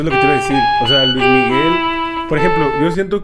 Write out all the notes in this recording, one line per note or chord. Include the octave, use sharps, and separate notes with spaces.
G4
G#5
F#6
G4
E4
A4